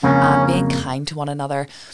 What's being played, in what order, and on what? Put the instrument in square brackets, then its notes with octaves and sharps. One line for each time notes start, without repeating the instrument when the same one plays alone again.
[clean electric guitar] F2 C#3 A#3 [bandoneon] C#4